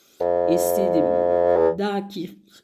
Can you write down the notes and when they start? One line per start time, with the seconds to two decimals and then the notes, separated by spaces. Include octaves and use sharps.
0.20 F2
1.56 E2